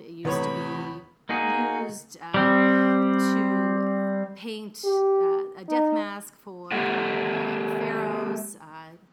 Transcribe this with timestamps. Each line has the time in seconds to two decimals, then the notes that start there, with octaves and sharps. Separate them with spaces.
0.25 E2 A2 C3 E3 B3 C#5 B5
1.29 A#3 D#4 F#4 G#4
2.34 G3 C4
4.84 G4
5.69 D#4
6.71 G#3 A#3 G4 A4 F#5